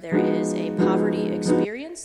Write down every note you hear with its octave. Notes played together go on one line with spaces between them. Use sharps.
F3 G#3 B3 D#4 F#4
F3 G#3 B3 D#4 F#4
F3 G#3 B3 D#4 F#4